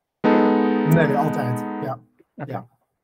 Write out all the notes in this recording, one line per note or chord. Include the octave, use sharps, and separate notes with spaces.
G#3 B3 D#4 A4